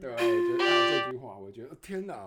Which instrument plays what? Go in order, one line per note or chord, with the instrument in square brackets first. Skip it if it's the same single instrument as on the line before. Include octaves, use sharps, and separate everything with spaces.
[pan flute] F4
[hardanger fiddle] G4 D5